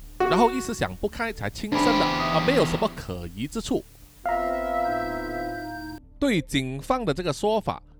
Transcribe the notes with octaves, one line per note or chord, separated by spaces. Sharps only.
F#4
E2 D4 G4 C5 G#5 B5
E5 D#6
B3 C4 F4 E5 F5 A#5
A2 D#4 G6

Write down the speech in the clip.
然后一时想不开才轻生的啊，没有什么可疑之处。对警方的这个说法，